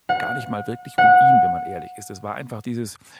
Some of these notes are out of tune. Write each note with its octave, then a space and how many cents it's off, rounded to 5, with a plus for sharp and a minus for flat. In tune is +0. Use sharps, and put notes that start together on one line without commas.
F#5 -35
F#5 -20